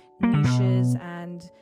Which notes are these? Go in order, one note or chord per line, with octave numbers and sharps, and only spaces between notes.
A#3
D3
B2